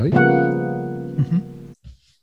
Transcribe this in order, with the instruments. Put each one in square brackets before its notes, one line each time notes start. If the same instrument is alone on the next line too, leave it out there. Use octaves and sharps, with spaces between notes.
[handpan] C#3 F3 G3 A#3 B3 F#5